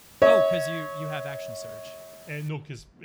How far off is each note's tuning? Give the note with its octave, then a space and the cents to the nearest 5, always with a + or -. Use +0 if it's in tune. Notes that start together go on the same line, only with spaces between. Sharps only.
C#5 +0 E5 -40